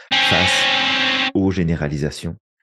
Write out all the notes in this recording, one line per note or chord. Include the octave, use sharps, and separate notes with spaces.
C4 C#4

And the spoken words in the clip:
face aux généralisations,